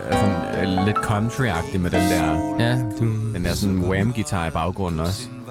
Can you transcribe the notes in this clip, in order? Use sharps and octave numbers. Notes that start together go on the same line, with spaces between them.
F#2 F#3 B3 C#4 B4 D#5 G5
B2 A3
F#5 G#5 C#6
E6
G#4 A5 C#6
D#4 C5 E5 F5
F1 C#2 G2 F#3
F2 C#4
A1 G#2 F3
G2 B2 E3 F#3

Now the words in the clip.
uh, lidt country med den der, Ja, du, den der sådan wham-guitar i baggrunden også.